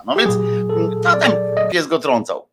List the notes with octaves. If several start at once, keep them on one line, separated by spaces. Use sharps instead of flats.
G4
A#2 F#3 G#4
A4
D5
D#5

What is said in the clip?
No więc mm, to tam pies go trącał.